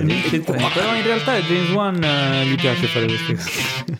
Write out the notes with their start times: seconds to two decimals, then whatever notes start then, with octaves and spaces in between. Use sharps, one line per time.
0.11 B2
0.60 D3
0.71 E3
0.81 D3
2.03 D3
2.09 E3
2.34 E3
2.59 F3
2.83 E3
3.09 E3
3.58 C3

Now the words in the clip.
Non c'entra niente, però in realtà a James Wan eh, gli piace fare queste cose,